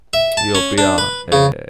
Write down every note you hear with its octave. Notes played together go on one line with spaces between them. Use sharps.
E5
A5
C#4
D4
B4
C#3